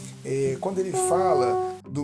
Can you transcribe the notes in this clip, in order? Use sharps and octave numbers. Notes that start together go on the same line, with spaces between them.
F#4